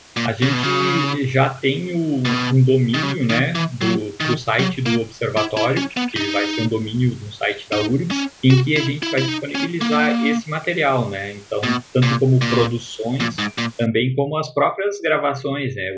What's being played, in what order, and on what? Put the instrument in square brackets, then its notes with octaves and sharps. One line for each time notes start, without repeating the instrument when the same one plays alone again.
[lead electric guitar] A#2
C#3
B2
C#3
B2
D#3
C#3
D#3
E3
F#3
D#3
F#3
A#3
E4
E4
C#4
B3
D#4
D#4
C#4
F#4
E4
E4
E4
D#4
C#4
A#3
B2
A#2
A#2
A#2
G#2
A#2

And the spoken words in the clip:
A gente já tem o, um domínio né, para o site do observatório, que vai ser um domínio um site da URGS, em que a gente vai disponibilizar esse material, né? Então, tanto como produções, também como as próprias gravações, né?